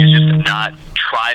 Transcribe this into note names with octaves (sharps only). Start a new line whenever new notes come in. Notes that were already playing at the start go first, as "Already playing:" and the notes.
Already playing: D#3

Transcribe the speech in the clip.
is just to not try